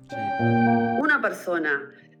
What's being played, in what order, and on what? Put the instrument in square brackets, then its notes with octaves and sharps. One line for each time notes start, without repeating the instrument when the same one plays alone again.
[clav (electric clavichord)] C#4 [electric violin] G5
[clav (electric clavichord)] A#2
A#3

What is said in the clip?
Sí. Una persona